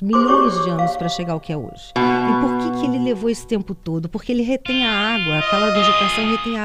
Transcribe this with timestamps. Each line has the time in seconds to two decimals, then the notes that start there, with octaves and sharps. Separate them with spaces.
0.13 G#4 C5 C6 D6
0.27 G4 C#5 D5 C#6 D6
0.79 F5
1.96 B2
4.66 F4
5.40 D#5
5.76 F4 G#4 D#6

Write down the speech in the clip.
milhões de anos, para chegar ao que é hoje. E por que, que ele levou esse tempo todo? Porque ele retém a água, aquela vegetação retém a